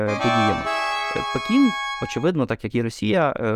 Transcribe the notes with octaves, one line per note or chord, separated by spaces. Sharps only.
C#4 D#5 G#5 C6 D6
E4 D5 G5 A5 C#6
G#4 E5 C#6 E6
G#5 C#6